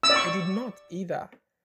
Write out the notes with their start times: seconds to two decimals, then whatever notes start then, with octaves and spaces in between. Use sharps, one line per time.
0.03 E6
0.10 D5
0.16 C#6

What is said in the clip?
I did not either.